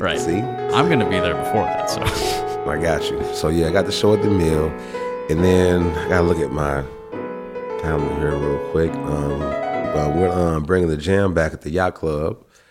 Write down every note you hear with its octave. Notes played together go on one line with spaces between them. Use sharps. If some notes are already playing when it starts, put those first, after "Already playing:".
G#4
B2 A3 F#4
F#4
F#4
G#4
G#4
A4
F#4
C#3 F#3 A3 G#4
D#5
D#5
F#5
F#5
G#5
E5
D#5
A2 E3 A3 C#5
A4
G#4
F#4
G#4
F#2 D#3 F#3 B3 G#4
A4
G#4
F#4
F#2 D#3 F#3 B3 G#4
A4
G#4
A4
G#2 F#3 B3
B4
F#2 D#3 F#3 A3 B4
A4
A4
G#4
A4
G#2 E3 A3
G#2 F#3 B3 B4
B4
A4
G#4
C#3 E3 G#3 B3 A4
C#5
B4
C#3 G#3 B3
C#5
D#5
E5
F#5
A2 F#3 B3 E5
D#5
F#5
F#5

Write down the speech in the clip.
Right. See, I'm going to be there before that, so. I got you. So yeah, I got the show at the mill, and then I gotta look at my calendar here real quick. Um, well, we're um, bringing the jam back at the yacht club.